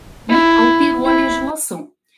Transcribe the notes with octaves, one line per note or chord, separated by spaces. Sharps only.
E4
E4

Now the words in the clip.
e alterou a legislação.